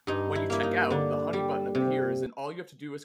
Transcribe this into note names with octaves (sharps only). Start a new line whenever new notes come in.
G2 D#4
E4
A#3 E4
D#4
D3 D4
G3
C3